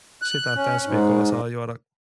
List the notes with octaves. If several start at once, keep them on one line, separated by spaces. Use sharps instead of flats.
F#6
C#4
G#2